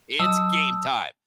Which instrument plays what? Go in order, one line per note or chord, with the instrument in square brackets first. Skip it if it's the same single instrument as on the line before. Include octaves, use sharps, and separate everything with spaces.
[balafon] F#3 [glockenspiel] A5 D#6 E6